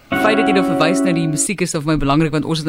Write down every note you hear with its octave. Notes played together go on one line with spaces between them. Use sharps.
C#4 E4 F#4 G4 F#5